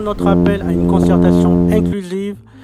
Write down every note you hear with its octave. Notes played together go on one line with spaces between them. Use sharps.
F2
F2